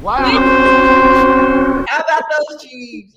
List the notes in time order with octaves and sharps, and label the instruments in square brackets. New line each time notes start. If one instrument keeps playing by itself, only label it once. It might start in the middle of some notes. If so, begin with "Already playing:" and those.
[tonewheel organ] C4 C#4 F#4 [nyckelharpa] C5